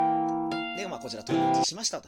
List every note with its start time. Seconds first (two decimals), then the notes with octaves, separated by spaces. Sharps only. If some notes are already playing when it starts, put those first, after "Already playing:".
Already playing: E3 A#3 G5
0.51 F5
1.29 C3 E3 A#3